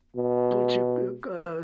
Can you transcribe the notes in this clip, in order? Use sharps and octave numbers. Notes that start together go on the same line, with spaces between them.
B2